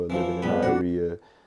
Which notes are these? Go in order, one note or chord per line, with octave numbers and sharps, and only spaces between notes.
E3 F3
G2 B3 G#4 B4
D4 F#4 F#5